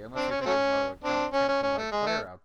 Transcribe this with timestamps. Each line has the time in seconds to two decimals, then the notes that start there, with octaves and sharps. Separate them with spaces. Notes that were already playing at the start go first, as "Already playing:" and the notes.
0.16 C4 D4
0.31 C#4
0.41 C4
0.46 F#3 A3 C#4
1.04 C4 D4
1.33 C#4
1.48 C#4
1.63 C#4
1.78 A3
1.92 G#3
2.07 A3